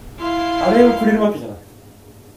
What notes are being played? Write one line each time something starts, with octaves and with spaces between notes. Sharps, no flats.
E4 F5 C6